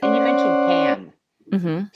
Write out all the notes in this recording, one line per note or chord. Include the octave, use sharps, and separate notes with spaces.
C#4 C5 D5 F#5